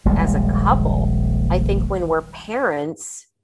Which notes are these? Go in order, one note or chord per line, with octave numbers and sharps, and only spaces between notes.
D#1 A#1 G3 G#3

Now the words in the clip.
as a couple. I think when we're parents,